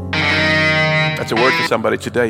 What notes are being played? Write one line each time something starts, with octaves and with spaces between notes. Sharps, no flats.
D#3
D3
D#3
E3